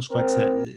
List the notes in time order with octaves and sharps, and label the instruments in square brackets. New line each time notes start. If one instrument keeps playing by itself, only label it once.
[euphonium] C4 [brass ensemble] A#4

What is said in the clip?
Je crois que ça,